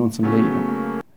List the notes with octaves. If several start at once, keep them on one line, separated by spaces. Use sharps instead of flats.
C#3 F#3 A3 B3 C#4
A#3